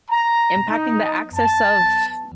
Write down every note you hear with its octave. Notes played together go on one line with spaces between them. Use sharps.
A#5
D#4
A5